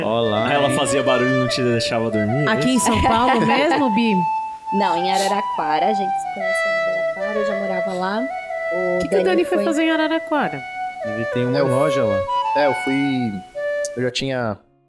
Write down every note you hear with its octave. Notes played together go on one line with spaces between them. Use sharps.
D5
E5
E5
D5
C#5
D5
D5
E5
D5
E5
F#5
E5
B5
B5
A5
A5
A5
G5
B5
G5
F#5
E5
D5
C#5
E5
E5
F#5
F#5
E5
B4
C#5
D5
C#5
E5
G5
F#5
E5
D5
B4
C#5
B5
A5
F#5
D5